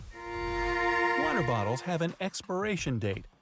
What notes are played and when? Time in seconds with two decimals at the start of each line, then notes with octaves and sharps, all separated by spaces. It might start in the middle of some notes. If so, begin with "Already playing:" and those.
0.15 F4 A#4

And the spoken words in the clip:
Water bottles have an expiration date,